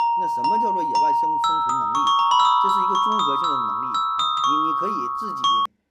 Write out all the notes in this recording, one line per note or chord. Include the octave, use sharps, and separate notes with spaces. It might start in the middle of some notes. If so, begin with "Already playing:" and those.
Already playing: A#5
A#5
A#5
E6
D#6
C#6
C#6
A#5
B5
E6
D#6
E6
C#6
C#6
D#6
E6
E6
D#6
D#6
C#6
C#6